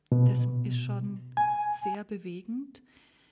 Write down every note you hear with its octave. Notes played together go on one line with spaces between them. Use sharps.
B2
G#5